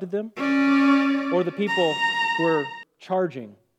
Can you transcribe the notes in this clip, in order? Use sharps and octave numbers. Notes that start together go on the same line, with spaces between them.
C#4 D5
A#5